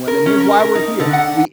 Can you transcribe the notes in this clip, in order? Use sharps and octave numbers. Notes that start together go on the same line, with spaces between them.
A#4
C#4
A#4
A#4
D#4
D3
F#5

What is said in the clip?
women. Here's why we're here. We